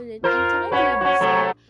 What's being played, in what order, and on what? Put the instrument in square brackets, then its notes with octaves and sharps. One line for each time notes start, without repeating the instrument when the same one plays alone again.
[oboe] F4 [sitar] A#4 C5
[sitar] C#4 F#4 B4 [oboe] C#5
[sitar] C#4 F#4
C3 F#3 A3